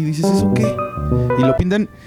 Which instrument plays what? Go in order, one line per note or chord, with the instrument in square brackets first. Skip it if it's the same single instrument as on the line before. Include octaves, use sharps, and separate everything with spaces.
[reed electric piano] G3
G2
B2
D5
D#6
D2
B2
B4
E5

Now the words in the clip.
Y dices, ¿eso qué? Y lo pintan...